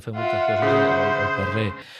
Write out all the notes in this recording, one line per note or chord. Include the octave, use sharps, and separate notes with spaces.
F4 E5 F#5
C#3 C5